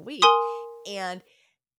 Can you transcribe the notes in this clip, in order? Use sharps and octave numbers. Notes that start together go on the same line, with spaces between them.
A#4 G#5 C6 D#6